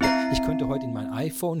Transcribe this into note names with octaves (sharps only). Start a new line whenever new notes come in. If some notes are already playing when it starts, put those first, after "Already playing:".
C4 E4 E5 A#5 C7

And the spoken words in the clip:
ja. der, ich könnte heute in mein iPhone